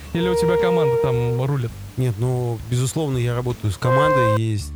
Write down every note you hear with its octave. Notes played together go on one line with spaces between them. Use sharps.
A#4
C5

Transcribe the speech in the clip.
Или у тебя команда там рулит? Нет, ну, безусловно, я работаю с командой, есть